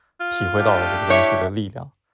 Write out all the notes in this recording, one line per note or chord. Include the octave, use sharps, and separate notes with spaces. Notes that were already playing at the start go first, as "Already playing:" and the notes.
F4
A3 D4 G4
E4 C#5 E5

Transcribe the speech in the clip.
体会到了这个东西的力量。